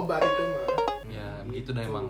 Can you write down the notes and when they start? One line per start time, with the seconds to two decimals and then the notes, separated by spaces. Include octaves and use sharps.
0.21 C5 C#5
0.68 C5
0.78 A#4
0.88 G#4